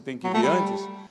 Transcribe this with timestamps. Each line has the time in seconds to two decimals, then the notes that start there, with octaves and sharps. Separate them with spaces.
0.24 F#3
0.33 A3
0.43 G3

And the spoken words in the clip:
tem que vir antes,